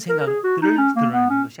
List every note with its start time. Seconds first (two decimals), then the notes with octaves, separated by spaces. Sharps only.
0.09 A#4
0.20 A#4
0.27 G#4
0.44 F#4
0.62 D#4
0.78 C#4
0.96 A#3
1.13 B3
1.30 C#4